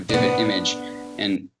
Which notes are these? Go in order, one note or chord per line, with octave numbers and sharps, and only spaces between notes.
B3 D4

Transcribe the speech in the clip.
vivid image. And